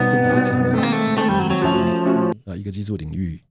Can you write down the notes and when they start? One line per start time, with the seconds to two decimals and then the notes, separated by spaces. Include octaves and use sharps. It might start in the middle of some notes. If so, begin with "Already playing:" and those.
Already playing: B2 G3 B3 C4 D#4
0.30 B2 G3 C4 D#4
0.74 D#3 G#3 A3 C4
0.83 A#3
0.92 A3
1.18 D#3 G#3 A3 C4
1.28 G3
1.39 F#3
1.50 F#3
1.62 F3 A3 C#4 F#4
2.05 A3 C#4 F#4